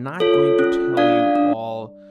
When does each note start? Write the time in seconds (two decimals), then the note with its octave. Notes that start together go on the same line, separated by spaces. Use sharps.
0.20 F4 A4 C#5
0.59 C#4
0.97 D4 D5 F5
1.35 D4